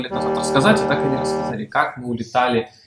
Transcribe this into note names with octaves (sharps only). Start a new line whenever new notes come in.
D#2 G3